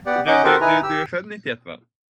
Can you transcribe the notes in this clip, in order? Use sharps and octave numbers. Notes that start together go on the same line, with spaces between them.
B3 G4 D5 F#5
C#4 D#4 D#5 F#5 D6 G6
C4 F#4 G4 A4 A#4 C5
D#4 E4 B4 G#5 A#5
G4 E6